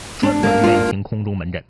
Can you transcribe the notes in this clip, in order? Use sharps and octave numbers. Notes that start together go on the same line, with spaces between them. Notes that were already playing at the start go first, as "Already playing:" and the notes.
D4
A#3
F4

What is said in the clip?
专门愿意听空中门诊。